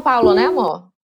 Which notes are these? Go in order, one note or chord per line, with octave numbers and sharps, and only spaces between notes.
F#4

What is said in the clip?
Paulo, né, amor?